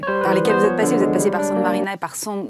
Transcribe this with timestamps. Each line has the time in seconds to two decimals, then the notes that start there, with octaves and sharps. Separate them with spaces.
0.03 C#5
0.07 G3 C5
0.21 E3 B4
0.45 B3 C5
0.64 F3 C#5
0.83 D3
1.01 G#3
1.19 G3
1.38 D4
1.56 A#3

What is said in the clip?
par, lesquelles vous êtes passé. Vous êtes passé par San Marina et par,